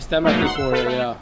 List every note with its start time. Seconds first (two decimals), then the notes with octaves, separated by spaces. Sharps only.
0.24 G#2 B2 F#3 A3 A#3 D#4
0.42 F#5 C6
0.55 E6
0.72 F4 A4 B4
0.86 A3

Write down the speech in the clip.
stämmer att ni får era